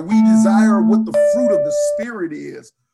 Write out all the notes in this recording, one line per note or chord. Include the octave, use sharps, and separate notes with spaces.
A3
D5